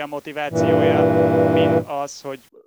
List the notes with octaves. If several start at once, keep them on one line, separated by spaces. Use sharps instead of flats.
G2 A#2 E3